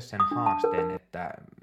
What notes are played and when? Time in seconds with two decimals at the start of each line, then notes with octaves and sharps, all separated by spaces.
0.20 D#6
0.31 D4
0.46 A5
0.64 A#4
0.78 A#4